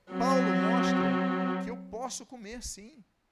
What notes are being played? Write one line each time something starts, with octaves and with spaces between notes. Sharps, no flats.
F#3 C4